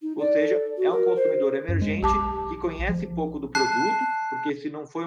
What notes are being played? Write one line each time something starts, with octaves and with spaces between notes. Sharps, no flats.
D#4
D5
A4
F#4
A#4
C5
F#2
G#3
B1 G4 A5 D6
F3
A5 F#6 C7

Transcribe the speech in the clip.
Ou seja, é um consumidor emergente que conhece pouco do produto, porque se não foi